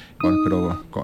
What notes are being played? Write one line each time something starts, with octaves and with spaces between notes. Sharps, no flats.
D#4 D#6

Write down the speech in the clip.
Bueno, pero